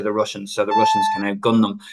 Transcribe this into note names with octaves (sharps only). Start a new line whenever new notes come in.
A5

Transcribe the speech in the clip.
the Russians. So the Russians can outgun them.